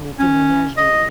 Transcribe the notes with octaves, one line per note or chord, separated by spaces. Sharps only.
C#4
D#5